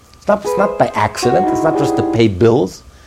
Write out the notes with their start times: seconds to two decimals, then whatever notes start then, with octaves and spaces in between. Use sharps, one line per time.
0.44 G#4 B4
0.58 C5 E5
1.22 F#4
1.43 D#4 E4
1.73 G3 G#4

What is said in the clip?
It's not, it's not by accident, it's not just to pay bills.